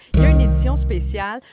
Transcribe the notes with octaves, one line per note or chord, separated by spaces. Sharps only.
C2 D#3